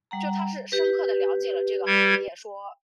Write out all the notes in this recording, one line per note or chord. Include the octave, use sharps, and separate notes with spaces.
G3 F#5 A#5
G4 B4
G3 G#6